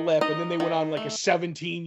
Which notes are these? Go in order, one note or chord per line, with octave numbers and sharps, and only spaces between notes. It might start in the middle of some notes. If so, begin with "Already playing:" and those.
Already playing: D#3
D#4 D#5
D#3
A3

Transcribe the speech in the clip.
lip, and then they went on like a 17